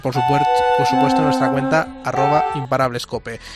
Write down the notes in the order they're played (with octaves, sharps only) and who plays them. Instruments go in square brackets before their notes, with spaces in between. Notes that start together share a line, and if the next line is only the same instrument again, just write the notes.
[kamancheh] F#5 A5
[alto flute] B4
C4
[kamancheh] G4 A4 [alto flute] F#5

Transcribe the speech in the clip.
por supuesto, por supuesto, en nuestra cuenta arroba imparablescope.